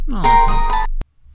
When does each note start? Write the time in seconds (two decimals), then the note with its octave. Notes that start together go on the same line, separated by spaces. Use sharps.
0.24 A#4 G5 A#5 C6
0.48 D#6
0.70 A5 B5